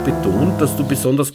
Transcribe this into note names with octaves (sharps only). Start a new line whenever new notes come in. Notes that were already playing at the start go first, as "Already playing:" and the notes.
Already playing: D2 F4
E3
G#2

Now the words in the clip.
betont, dass du besonders